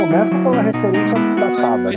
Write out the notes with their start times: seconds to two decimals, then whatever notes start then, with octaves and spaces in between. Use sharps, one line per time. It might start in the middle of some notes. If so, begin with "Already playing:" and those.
Already playing: E4
0.11 F#3
0.31 F#3
0.52 B2 C#4
0.74 B2 D#4
0.94 G#3 D#4
1.16 B3 E4
1.37 B3 F#4
1.58 B3